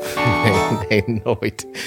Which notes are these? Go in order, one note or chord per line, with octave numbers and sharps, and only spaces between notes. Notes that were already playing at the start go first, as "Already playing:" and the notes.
E2 D4 C#6
D#4 A4 E5